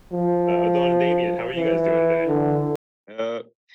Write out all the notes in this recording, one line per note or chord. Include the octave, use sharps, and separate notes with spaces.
F3
E3
D3